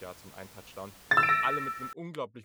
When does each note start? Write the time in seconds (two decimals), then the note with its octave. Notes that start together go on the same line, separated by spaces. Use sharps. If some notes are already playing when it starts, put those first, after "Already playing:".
1.11 A6
1.17 E6
1.23 D7
1.29 A#6